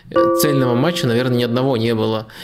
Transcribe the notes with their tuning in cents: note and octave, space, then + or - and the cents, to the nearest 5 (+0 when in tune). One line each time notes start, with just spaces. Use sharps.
F4 -45 C5 +0 D6 -25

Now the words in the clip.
цельного матча, наверное, ни одного не было.